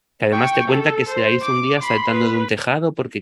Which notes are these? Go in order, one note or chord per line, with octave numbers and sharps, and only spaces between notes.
G5 C#6
A4
C5
D6
B5 C6
B4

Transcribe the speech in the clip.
que además te cuenta que se la hizo un día saltando de un tejado porque